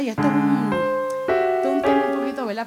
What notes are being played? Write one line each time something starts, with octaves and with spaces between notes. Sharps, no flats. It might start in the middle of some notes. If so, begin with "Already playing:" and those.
D3 G#3
C5
F#4 G4 E5
C#4 G4 G#4